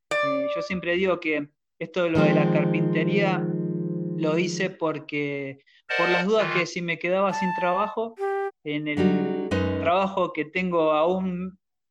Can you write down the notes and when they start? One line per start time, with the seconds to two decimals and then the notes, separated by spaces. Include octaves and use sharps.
0.11 D5
2.15 D#3 F3 G#3 C4
5.90 A#4 C5 D5 D#5 F#5 A5
6.38 D#3 E3 F4
7.30 A5
8.19 G4
8.97 F#3 G3 D#4 F#4
9.51 F#2 G#3 C#4 D#4 B4 D#5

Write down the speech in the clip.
Eh, yo siempre digo que esto de lo de la carpintería lo hice porque, por las dudas que si me quedaba sin trabajo, en el trabajo que tengo aún